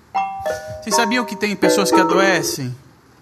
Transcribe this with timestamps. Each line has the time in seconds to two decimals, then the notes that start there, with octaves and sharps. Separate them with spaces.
0.15 G5 B5 D6
0.46 C5 D#5
0.91 G4 D#5 A#5
1.63 D#4 F#4 B4 C#5 D#5
1.92 E4 G#4 A4 G#5 A#5 E6
2.09 F4 G#4 A4 C6 D6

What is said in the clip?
Vocês sabiam que tem pessoas que adoecem